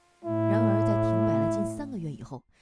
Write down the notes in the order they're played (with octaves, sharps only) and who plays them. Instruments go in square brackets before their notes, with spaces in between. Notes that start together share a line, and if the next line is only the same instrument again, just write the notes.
[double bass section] A2 [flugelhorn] E4